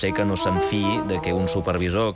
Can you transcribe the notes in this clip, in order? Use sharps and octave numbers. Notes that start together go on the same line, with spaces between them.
D#4
E4
G4
E4
D#4
D#3
E3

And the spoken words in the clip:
ser que no s'enfiï de que un supervisor